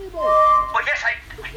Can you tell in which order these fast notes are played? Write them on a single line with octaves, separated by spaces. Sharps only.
C6 D#5 D6